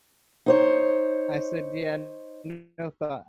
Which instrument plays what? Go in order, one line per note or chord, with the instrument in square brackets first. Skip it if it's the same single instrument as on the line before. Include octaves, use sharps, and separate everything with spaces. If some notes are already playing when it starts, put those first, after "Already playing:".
[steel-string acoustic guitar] D#4 C5 C#5